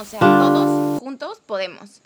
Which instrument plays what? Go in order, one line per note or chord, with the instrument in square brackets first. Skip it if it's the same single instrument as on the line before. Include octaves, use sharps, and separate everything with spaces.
[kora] D3 G3 D4 F4